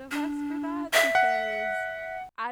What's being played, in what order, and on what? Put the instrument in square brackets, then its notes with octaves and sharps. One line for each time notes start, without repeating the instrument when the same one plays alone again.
[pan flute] D4
E5
[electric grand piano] F#5